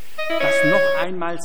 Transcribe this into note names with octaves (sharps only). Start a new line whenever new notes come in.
D#5
E4
C#5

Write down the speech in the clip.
das noch einmal